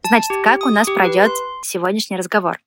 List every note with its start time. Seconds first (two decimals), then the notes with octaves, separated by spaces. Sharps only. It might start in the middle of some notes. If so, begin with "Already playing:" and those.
0.05 A5
0.30 G4
0.61 D#6
0.87 G4
1.05 B4
1.26 C6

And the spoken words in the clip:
Значит, как у нас пройдет сегодняшний разговор?